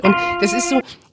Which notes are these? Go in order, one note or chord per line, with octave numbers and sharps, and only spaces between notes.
F4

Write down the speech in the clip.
Und das ist so,